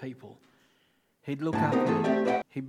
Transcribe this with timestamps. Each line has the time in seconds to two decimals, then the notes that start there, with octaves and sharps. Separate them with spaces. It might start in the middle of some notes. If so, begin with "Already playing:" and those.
1.53 A2 D3 A#3 A5
1.72 B3 C4 D#4 G4 A#4 C5
1.86 E3 A3 F4 G#4 A4
2.04 A3 C4 G4 D5 E5
2.25 B4 C5 D5 E5 F#5 G5